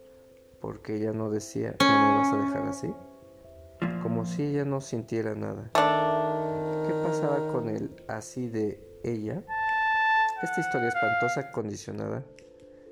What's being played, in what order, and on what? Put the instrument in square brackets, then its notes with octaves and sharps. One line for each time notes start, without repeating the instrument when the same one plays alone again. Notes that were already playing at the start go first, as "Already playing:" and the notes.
[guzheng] C#4
[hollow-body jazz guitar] A#2 F3
[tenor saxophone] D#3 [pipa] A3 D4
[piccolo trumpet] A5
F#5
F5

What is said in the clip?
porque ella no decía, no me vas a dejar así, como si ella no sintiera nada. ¿Qué pasaba con el así de ella? Esta historia espantosa condicionada